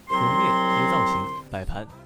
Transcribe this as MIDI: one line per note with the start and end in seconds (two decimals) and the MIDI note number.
0.10 1.39 36
0.10 1.39 54
0.10 1.39 60
0.10 1.39 84